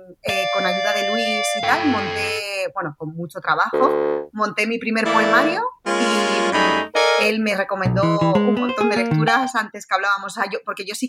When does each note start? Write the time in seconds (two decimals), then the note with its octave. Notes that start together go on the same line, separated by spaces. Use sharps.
0.29 D5 F5
1.63 A4 G5
3.73 D2
5.05 E3 A3 A#3 E4 D5
5.87 G#3 A#3 C#4 F4
6.52 F#2 G3 A3 D#4 G#4 B5
6.95 A4 A#4 D5 D#5 F5 G#5
7.85 B1
8.03 E3
8.21 E3
8.35 G#3
8.57 B3
8.69 C5
8.81 G#4
8.96 A#3
9.11 D#3
9.28 G5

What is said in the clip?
eh, con ayuda de Luis y tal, monté, bueno, con mucho trabajo, monté mi primer poemario y mm, él me recomendó un montón de lecturas antes que hablábamos, ah, yo, porque yo sí